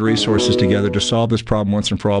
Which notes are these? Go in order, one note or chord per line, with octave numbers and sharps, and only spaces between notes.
D3
G#2
A2
B2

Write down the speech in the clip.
resources together to solve this problem once and for all?